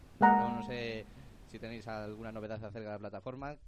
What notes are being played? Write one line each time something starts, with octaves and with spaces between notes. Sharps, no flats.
G#3 A#3 F#5 A#5